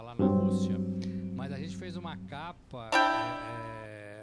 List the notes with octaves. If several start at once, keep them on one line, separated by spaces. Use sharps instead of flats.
G2 F#3 C4
D4 E4 G5